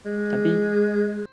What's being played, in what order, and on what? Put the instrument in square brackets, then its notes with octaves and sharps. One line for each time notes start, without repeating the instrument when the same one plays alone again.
[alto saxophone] G#3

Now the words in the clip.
Tapi